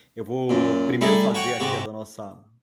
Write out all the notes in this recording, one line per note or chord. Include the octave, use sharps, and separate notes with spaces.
F#2 A#2
G3 A3 D#4 E4 G#4 A4
F#4 C#5 F#5 G5
G#2 C3 F#4 G4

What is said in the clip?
Eu vou primeiro fazer aqui a da nossa